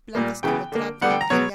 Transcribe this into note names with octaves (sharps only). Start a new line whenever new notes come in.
A#2 G3 A#3
C#3 E3 B3 G5
D3 A#3
D3 G3 B3 F#5
G5
A#5
B2 F#3 B3 C#5